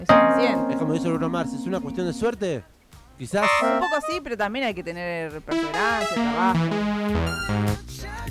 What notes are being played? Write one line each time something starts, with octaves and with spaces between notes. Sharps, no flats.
A#3 C4 C#4 D#5
D5 A#5 C6 C#6 D#6 E6
A#3 C4 E5
A5
D#5
E4
G#4
E5
A#3
E3
G#3
E2
F6
G#2